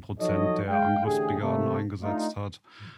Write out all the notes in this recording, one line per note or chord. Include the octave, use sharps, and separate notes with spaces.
F3 F#3 D#4 A4 C#5 D#5
G#3 F5 G5
A1 A2 D3 G4 G#4
C3 A3 A#3
A3 D4 D#4 F4